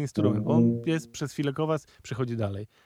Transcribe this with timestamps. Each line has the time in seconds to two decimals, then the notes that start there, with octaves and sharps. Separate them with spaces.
0.17 G#2
0.47 A#2